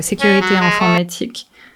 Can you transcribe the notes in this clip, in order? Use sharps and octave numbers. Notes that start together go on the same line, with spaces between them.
C#4
F#3
G#3
A3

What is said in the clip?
sécurité informatique